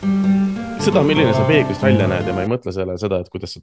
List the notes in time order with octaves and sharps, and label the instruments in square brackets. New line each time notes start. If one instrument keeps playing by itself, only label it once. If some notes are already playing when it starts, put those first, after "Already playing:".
[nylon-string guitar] G3
G3
A#3
D3
F#3
C3
C3
D4
G#2
D2
F4